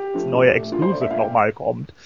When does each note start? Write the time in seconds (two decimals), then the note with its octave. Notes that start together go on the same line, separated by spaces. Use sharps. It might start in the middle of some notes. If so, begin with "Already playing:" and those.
Already playing: G4
0.14 F3 A3
0.33 A#2
0.52 A3
0.72 A#2 F4
0.82 C5
0.91 A3 D5
1.01 E5
1.10 A#2 F5
1.20 G5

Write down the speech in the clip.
dass ein neuer Exclusive nochmal kommt.